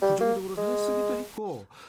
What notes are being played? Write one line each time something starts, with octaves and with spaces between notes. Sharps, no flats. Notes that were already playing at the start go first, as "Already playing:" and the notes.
G3
A#3
G#3